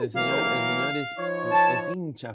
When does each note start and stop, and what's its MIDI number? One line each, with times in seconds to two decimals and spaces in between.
0.15 0.85 52
0.15 0.85 54
0.15 0.85 58
0.15 1.27 77
1.17 1.92 53
1.17 1.92 63
1.17 1.92 73
1.52 1.77 81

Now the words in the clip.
el señor, no. el señor es, es hincha